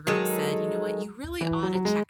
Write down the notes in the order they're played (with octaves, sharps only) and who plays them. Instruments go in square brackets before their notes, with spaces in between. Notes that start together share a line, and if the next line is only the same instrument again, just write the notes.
[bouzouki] D#3 G#3 D#4 A4 [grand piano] F#3
[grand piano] E3
F#3
F#3
G#3